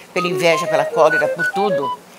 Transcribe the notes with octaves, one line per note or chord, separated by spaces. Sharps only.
D#6
F#4
C6
D#5
A#4
F#6
C5
F#6
G5
C#5
B5